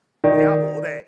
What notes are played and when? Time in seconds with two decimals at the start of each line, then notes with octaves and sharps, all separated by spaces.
0.24 D#3 D5